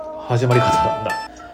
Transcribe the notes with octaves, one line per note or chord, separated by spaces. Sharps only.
A3 D4 A4 G5
A5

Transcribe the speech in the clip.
始まり方なんだ。